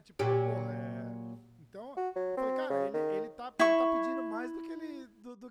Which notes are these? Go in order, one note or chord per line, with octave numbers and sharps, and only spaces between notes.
A#2 F#3 G4
F#4
F#3
C4
C#3
D#3
E4 C#6